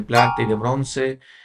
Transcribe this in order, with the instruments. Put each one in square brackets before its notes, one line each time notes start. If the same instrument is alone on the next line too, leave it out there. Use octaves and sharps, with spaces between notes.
[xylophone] G5 G#5 A#5 C#6 D6 F6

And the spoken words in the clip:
plata y de bronce